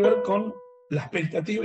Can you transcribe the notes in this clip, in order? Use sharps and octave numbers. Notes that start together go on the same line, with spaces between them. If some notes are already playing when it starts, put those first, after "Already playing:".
B4